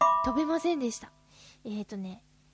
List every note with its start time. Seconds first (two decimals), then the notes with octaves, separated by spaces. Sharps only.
0.01 E5 B5 C6 D6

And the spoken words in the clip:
飛べませんでした。えーとね、